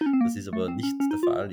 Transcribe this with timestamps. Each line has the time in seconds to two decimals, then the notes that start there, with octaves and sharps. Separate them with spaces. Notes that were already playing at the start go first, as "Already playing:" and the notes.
0.01 D#4
0.06 C#4
0.13 C4
0.21 A#3
0.53 A3
0.68 C4
0.83 C#4
1.00 C#4
1.11 D#4
1.23 F4